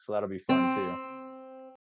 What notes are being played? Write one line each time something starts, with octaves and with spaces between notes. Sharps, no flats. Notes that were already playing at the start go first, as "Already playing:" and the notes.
C4